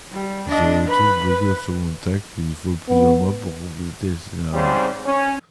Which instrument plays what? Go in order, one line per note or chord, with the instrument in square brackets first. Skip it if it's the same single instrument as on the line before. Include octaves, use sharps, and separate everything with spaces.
[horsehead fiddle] G3
D4 D#5
B4 B5
B4
[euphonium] B3
[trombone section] G#2 C#3 G3 C4 G4 C5
C#4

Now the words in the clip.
et se retrouve bloqué au second acte et il faut plusieurs mois pour compléter le scénario.